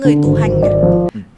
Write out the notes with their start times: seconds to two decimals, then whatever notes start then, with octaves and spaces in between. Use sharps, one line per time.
0.05 D3
0.25 G#1
0.44 G#1
0.62 G#1 D5
0.82 F3